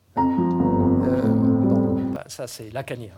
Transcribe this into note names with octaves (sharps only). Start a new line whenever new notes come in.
F2 A#5
F3
G1
F2
C4
A2
C4
G3
F2